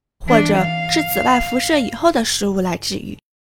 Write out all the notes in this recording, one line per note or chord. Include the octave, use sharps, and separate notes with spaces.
E3 D4
F5